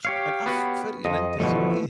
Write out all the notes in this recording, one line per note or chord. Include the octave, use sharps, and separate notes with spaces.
G4 C#5 F5
B3 F#4 B4
F2 D#5
G1 B2 E3 F3 A3